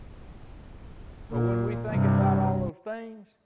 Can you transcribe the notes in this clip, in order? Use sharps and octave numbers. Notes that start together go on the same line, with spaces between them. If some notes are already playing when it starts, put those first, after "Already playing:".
A#2
G2 C3